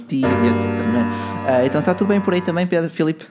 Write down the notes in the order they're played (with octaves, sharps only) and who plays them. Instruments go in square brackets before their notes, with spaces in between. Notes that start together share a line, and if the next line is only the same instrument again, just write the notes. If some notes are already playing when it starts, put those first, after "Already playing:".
[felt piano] G2 F#3 A#3 D4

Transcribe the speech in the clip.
tios e etc, não é? Ah, então está tudo bem por aí também, Pedro, Filipe?